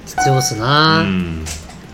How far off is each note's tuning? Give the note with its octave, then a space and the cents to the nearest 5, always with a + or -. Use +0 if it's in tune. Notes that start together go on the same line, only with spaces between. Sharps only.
F#5 +10